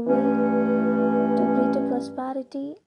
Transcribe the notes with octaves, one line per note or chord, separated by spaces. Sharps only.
G2 E3 A3 C#4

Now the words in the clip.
way to greater prosperity